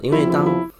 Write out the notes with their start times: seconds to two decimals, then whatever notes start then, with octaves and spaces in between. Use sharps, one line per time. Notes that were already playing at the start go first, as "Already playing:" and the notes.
0.12 E2 C3 F3 E4
0.30 E4
0.46 E4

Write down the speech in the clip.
因为当